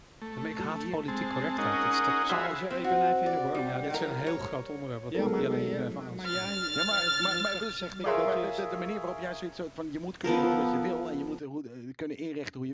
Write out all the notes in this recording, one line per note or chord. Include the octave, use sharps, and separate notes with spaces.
A3
G#3 C4 A5
C#4 D#4 G#4 A#4 D#5 F#5
F4 F#4 G#4 C5 E5 B5
C4
F#4
D5
G3
A#4
C#5
G#3 B3 D#4 A4 A#4
F6 A6
F4 G#4 A#4 C#5 E5 C6
F3 B3 A4 A#4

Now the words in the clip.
Nee, maar ik haat hier- politiek correctheid. Dat is totaal... Zo, zo, ik ben even in de war. ja, dit is een bent- heel groot onderwerp. Wat, Ja, wat maar, Jelle maar, hier jij- even maar, maar aanslaat. jij... Ja, maar, eh, maar, maar, de, de, de manier waarop jij zoiets zo van je moet kunnen doen wat je wil en je moet hoe, eh, kunnen inrichten hoe je